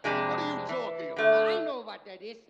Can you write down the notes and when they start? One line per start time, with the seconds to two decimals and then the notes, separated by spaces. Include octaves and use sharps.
0.04 F2 C3 G#3 D4
0.69 E3
1.16 D3 A3